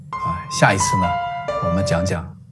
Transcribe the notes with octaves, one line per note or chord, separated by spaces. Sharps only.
C6
B5
F5
D5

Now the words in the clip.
啊，下一次呢，我们讲讲，